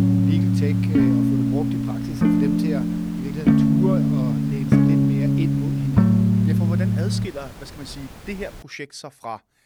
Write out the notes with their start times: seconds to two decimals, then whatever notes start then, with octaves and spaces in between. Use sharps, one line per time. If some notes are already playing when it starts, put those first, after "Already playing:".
Already playing: A2 F#3 C#4
0.95 B2 A3 C#4
2.21 F3 A3 D4
3.47 D3 F#3 A3 C#4
4.72 C#3 G#3 C#4
5.97 A2 F#3 A3